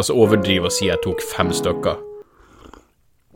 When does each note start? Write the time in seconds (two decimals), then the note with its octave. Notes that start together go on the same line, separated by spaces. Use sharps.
0.23 E3 G#3 C#4 F4 C5
0.63 B4
0.82 A#4
1.12 A4
1.41 C#3 E3 G#3 B3 G#4